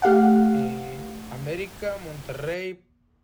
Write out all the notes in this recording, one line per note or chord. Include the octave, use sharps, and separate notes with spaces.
A3 G4 F5 F#5